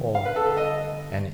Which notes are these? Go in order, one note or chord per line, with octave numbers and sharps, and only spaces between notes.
F5
B4
A4
A4
D#5